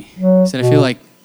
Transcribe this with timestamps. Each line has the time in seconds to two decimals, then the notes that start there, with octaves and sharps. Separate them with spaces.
0.19 F#3
0.56 B2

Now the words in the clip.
He said, I feel like,